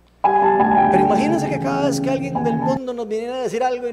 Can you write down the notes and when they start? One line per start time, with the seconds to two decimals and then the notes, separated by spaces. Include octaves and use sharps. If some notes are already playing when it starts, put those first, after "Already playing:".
0.24 G3 G#5
0.41 G3 A5
0.59 D2 G#5
0.76 D2 G5
0.95 D3
1.12 D2
1.30 C#3
1.47 E3
1.64 C#3
1.83 C#3
1.99 C#3
2.17 E3
2.34 D#2 G#5
2.53 C#3
2.62 A5